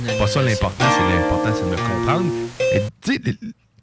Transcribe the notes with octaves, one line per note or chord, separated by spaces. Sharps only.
C5
D#3 A#3 D4 C5
A#2
C5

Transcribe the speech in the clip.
Pas ça l'important, c'est l'important, c'est de me comprendre. Tu sais,